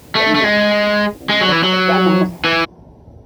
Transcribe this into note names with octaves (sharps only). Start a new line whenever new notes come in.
A3
A3
G#3
G#3
F#3
E3
F#3
E3